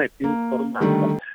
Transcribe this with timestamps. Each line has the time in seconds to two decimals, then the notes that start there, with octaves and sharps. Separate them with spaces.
0.24 A#3
0.81 D3 D#3 G3 A3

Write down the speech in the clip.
è più informata.